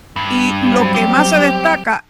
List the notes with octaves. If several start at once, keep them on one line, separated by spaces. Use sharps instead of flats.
G2
F#3 G3 C4
G4